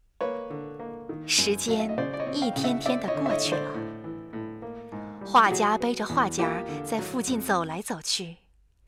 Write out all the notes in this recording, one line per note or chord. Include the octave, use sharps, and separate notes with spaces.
A#3 B4 C#5
D3
A#3
D#3
F#2
F#3 F5
E5
D#5
C#3 C5 D5
D5
C#5 D#5
C4
F5 G5
C#3
E5 F#5
C4 D5 E5
C#5 D#5
D3
E5
C#5 D#5
D3
C5 D5
A2
E3
A2
A#3
G#2
G3
G4
F#3 F#4 G#4
B3
E2
A#3 F4 G4
D3
F#3
F2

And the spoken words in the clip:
时间一天天的过去了。画家背着画夹在附近走来走去，